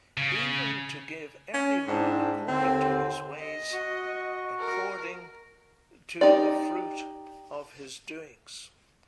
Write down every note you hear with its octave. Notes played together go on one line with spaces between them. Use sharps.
C#3
C#4
G#2 C4 D4 E4
D#2 D3 C4
D#5
F#4 C#6
A#4
D#4 G4 D5